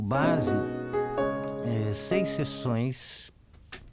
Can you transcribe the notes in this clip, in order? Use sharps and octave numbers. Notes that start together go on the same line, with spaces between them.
C#4
B2 G#3 D#4
F#4
G#4
C#3 G#3 C#5
C#3 G#3 D#5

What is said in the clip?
base é, seis sessões